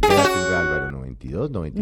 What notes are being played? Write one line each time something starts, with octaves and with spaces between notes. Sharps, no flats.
G#4
G4
C#4
F#4